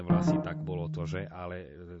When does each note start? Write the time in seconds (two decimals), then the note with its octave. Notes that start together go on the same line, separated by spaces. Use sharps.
0.10 F3
0.27 D#3